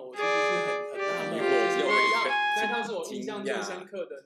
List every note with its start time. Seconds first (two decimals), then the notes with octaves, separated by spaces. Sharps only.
0.15 G#4 D5
0.95 G4 D5
1.38 F4 G4
1.87 C6 C#6
2.29 G#5